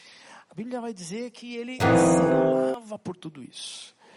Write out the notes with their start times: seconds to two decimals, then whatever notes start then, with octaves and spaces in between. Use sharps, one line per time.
1.80 F2 D#3 E3 B3
2.25 C3